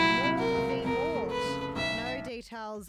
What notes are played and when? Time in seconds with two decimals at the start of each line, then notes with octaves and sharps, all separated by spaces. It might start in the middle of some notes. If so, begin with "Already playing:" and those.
Already playing: C2 A#2 F#3 E4
0.24 C3
0.39 A#4
0.55 C#2
0.84 F2 A#4
1.15 A3
1.31 B4
1.46 C#3
1.76 B1 E5